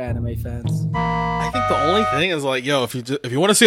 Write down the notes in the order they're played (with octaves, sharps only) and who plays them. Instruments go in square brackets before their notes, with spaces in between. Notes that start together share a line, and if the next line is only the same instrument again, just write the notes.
[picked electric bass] D#1 A1 A2
A2 D#3 E3
[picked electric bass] A#1 E3 [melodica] A#3 B5
[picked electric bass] G1 [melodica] D#5 F#5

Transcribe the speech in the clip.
anime fans. I think the only thing is like, yo, if you if you want to see